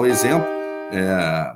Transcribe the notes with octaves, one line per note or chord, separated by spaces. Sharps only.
D#4 G4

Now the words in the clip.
um exemplo é,